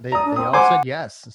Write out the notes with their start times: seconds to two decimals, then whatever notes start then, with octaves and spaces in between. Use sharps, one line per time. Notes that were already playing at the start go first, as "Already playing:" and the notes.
0.12 D5 A#5 D#6
0.24 D4
0.36 C4 D#6
0.53 C5 F#5 G#5 D6